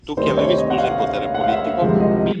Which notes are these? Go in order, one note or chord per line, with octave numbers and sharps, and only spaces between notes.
D2 C3 D#3 G3 C4 C5
C#5
D#5
F#5
F5
F5
F5
F#5
F5
E5
C2 C3 F3 G#3 C4
D#5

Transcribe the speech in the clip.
tu chi avevi, scusa, in potere politico? Bill